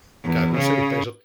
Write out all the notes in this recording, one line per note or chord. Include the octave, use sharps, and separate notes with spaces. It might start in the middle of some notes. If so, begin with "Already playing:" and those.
E2
C#3